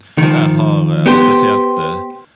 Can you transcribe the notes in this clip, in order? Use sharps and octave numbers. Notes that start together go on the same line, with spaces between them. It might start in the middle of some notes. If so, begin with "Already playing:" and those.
D#3 F3
B3 G4 C5